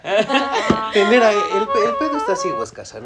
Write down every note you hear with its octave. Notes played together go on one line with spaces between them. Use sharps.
C#4
G#3
A3
F4
F#4
G#4
A4
C#5
D5
C#5
A4
B4
C#5